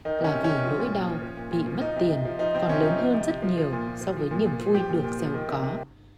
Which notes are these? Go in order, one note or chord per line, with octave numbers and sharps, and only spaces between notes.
D#3 D#4
C3 C#4
C3
C#4
D#3
F3
A#2
A#2
F3
F3
A#2
A#2
F3
F3 D#4
C3
C3
F3
F3 D#4
C3 C4
C3 C#4
F3 D#4
F3
C3
C3
F3
F3
A#2
A#2
F3
F3
A#2
A#2
F3
F3 G4
A#2
A#2
F3
D#3
C3
C3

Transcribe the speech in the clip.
là vì nỗi đau bị mất tiền còn lớn hơn rất nhiều so với niềm vui được giàu có.